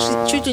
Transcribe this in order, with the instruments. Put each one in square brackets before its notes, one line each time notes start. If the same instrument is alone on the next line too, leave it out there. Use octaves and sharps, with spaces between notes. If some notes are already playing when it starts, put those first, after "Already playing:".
Already playing: [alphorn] A#2